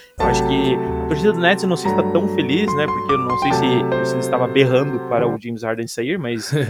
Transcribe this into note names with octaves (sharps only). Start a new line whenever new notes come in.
C3 F#3 A3 A5
G2 F#3 A3 A#5
C6
C6
D6
C6
G5
C3 F#3 A3 A5
C5
D3 G3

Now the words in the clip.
Eu acho que a torcida do Nets eu não sei se tá tão feliz, né? Porque eu não sei se a torcida estava berrando para o James Harden sair, mas